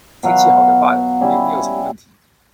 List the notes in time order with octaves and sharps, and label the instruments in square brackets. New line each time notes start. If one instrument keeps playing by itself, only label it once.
[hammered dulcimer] B2 F#3 F5 F#5
G3 C#4 E4